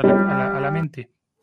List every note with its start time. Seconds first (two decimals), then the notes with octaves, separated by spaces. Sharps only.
0.04 G3